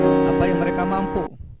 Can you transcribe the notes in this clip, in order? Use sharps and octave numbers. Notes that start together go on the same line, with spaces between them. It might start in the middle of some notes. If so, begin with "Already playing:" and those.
Already playing: D#3 F#3 C#4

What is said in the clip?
Apa yang mereka mampu,